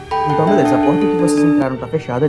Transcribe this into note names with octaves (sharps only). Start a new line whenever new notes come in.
A4 G5 B5
A4 F#5 A5
D4 E5 G5
D4 F#5 A5
A4
A4
D4
D4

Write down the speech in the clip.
Então, beleza. A porta que vocês entraram tá fechada.